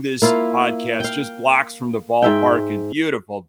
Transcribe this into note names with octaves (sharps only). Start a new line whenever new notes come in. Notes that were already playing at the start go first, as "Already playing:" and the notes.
A#3 E4 F4 F5
F5 G5
G#2 E5 G5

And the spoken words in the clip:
this podcast just blocks from the ballpark in beautiful